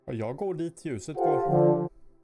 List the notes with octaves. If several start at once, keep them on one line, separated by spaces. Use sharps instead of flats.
F4 G4 A4 C5 F#5
D3 F3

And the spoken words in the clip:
Jag går dit ljuset går.